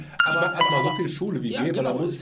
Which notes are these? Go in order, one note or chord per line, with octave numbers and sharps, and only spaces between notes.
F6
B5